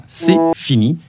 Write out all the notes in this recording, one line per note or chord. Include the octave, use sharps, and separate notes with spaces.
E3 E4